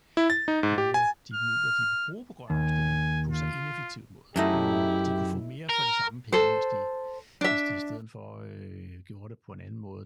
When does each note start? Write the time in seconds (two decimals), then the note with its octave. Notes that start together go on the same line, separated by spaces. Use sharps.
0.17 E4
0.30 A6
0.48 D#4
0.63 G#2
0.78 G4
0.94 G#5
1.34 F6
2.50 D#2 G#5
3.31 F4
4.36 F#2 F#3 A3 D#4 E4 G4
5.70 A#4
6.32 A4 C5
7.41 D4 E5